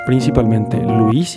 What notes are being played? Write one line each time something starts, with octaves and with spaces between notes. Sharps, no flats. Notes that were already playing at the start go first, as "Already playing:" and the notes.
Already playing: F5
B2 A#3 C#4
B2 F#3 A#3
F#4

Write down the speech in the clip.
principalmente Luis